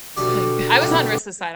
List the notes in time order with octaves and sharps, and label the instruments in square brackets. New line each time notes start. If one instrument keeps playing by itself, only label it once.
[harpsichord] B2 G3 D4 G4 D5 [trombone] D3
[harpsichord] B2 G3 D4 G4 D5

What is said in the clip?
Like. I was on Rissa's side.